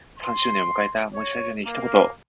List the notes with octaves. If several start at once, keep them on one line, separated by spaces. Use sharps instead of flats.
C6
C#5
A#3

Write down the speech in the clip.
3周年を迎えた森下ラジオに一言